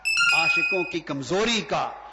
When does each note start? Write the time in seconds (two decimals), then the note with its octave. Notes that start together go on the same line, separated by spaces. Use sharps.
0.05 E7
0.17 F6
0.29 D#7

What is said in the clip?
عاشقوں کی کمزوری کا۔